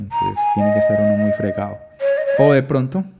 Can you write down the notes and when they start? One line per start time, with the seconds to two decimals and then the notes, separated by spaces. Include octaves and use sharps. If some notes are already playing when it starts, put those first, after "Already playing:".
0.12 A#5
0.36 G#5
0.60 D#5
2.01 C#5
2.18 D#5
2.26 C#5
2.37 D#5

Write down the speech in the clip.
Entonces tiene que estar uno muy fregado. O de pronto,